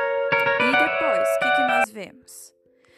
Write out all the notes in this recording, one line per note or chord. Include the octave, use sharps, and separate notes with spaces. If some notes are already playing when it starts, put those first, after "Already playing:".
Already playing: A#4 C#5
A#4 C#5
A#4 C#5
B4 D5
D5 F#5
C#5 E5
D5 F#5
E5 G5